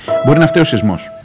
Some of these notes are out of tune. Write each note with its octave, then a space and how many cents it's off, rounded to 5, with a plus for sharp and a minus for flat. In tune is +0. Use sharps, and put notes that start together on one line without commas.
E5 -10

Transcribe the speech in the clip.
Μπορεί να φταίει ο σεισμός.